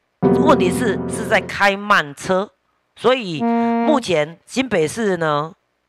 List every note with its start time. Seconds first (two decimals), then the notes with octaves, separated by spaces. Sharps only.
0.23 F2 C3 F#3 G3 A#3 B3
3.37 A#3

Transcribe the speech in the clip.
问题是是在开慢车，所以目前新北市呢，